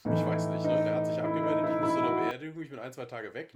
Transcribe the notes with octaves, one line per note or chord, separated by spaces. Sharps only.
A2 E3 A3 D#4
D#4
E4
D#4
E4
E4
F#4